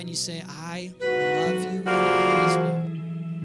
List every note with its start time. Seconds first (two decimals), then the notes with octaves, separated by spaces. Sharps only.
1.00 G#1 G#2 F#4 B4
1.86 F3 G3 A#3 F#4 G#4 C5 F6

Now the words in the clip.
and you say, I love you and I always will.